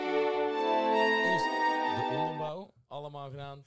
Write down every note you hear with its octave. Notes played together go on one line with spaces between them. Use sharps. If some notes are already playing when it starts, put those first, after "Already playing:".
Already playing: D4 F#4 A4
A3 C4 E4 A5
A#5
B3 D#4 G4 A#5
A5